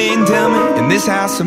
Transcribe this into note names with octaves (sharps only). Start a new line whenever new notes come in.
C#5
D5
A#4
B4
D#4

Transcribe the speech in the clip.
in? Tell me, in this house of